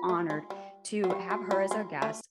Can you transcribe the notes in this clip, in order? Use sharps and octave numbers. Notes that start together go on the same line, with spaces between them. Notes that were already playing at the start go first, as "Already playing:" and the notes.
Already playing: F4
A3
G#3
G3
F#3
G3 G4
G#3 F#4
F#4
G3 F4
G#3
A3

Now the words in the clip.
honored to have her as our guest